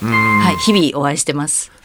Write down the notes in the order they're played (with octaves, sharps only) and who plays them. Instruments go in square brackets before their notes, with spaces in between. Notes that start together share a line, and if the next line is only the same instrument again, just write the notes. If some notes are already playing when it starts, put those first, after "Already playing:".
[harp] C6 C7